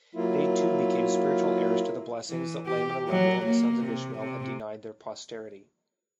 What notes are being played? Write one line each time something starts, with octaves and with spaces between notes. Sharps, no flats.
F#3 A#3 E4 F4
E3
G4
F#3
A#3
C3
C3